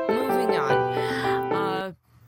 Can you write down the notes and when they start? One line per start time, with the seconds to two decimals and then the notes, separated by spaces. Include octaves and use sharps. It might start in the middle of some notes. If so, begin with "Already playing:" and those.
Already playing: E4 C5 E5
0.09 A4
0.20 A4
0.29 F#3 G4
0.49 A4
0.70 B2 G4 B4
0.97 A4
1.10 C4
1.24 G4
1.51 E3 A4